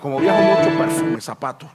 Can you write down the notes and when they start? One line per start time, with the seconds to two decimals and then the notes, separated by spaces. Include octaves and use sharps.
0.18 E3 E4 A4 E5 A5
0.38 E3
0.58 D3
0.78 E3
0.98 E3